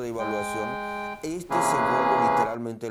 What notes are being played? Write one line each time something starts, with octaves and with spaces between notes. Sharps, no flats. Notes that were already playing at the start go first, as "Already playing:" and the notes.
G#3 G5
C3 E3 A#3 C#4 G#4 B4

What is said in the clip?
de evaluación, este se vuelve literalmente